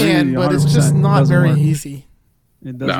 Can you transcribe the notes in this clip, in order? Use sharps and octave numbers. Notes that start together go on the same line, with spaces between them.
D3 F3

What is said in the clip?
agree can, but it's just not doesn't very work. easy. It does No.